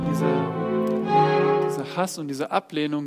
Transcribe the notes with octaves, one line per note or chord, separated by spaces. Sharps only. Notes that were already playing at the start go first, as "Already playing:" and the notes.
Already playing: A2 E3 C4
F#4 A4
E3 A3 C4 F#4
D#3 F#3 C#4 G#4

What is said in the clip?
dieser, dieser Hass und diese Ablehnung